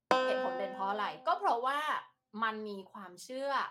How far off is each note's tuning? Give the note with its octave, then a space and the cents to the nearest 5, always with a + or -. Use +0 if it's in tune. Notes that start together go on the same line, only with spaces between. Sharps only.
C4 -30